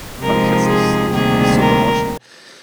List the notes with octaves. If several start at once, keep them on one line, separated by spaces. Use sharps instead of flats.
C3 F3 G#3 D#4 A#4
G#4
D2 C3 D#3 G3 A#3 G#4
A#4